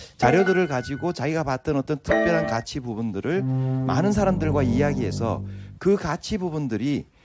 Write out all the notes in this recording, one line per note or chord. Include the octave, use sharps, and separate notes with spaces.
A#3 F#5 C7
F#6
A3 E4 D5 G5 A#6
C3
G1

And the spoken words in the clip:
자료들을 가지고 자기가 봤던 어떤 특별한 가치 부분들을 많은 사람들과 이야기해서 그 가치 부분들이